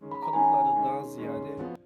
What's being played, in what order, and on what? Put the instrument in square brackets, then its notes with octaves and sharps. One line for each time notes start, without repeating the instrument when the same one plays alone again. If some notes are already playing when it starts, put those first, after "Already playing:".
Already playing: [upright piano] D#3 G#3 C#4
[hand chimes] B5
A#5
[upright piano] D#3 G#3 C#4 [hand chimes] G#5
[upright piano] D#3 G#3 C#4
D#3 G#3 C#4
F3 B3 F#4